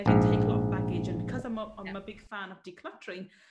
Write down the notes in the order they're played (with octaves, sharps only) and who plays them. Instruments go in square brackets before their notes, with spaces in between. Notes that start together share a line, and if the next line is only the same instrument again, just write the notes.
[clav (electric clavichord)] A#1 G#2